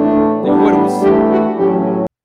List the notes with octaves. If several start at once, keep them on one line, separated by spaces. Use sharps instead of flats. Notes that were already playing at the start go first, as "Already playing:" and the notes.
Already playing: A2 E3 A3 D4
A2 G3 B3 D4
E3 A3 D4 G4
F#4
A2 F#3 C#4 G4